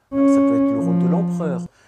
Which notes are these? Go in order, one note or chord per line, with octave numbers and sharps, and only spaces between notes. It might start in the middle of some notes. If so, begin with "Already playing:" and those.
C#4
F3